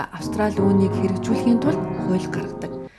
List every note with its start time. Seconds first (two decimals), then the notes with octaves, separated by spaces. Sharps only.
0.19 F1 D#2 D#3
0.55 G#1 G#2 D#3 G#3 C#4
0.91 A#1 A#2 F#3
1.27 G#1 G#2 F#3 C4
1.62 C2 C3 D#3 F#3
1.97 D#3 F#3 A#3
2.33 C3 F3 G#3
2.71 C3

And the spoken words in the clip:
Австрали үүнийг хэрэгжүүлэхийн тулд хууль гаргадаг.